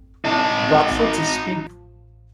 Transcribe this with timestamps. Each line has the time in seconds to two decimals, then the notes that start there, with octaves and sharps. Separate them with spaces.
0.25 D#4 A5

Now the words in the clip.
that, so to speak,